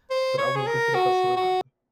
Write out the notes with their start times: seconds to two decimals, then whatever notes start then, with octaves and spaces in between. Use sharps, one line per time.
0.10 C5
0.38 C#5
0.56 G#4
0.67 A#4
0.94 F#4
1.37 F#4